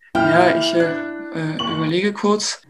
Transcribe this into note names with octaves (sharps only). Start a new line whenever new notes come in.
A#2 E4 G5 F6
D4 F#6
F#1 C#6 F#7